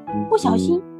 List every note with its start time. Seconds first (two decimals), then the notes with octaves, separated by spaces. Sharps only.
0.13 G#2
0.43 F#2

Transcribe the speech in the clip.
不小心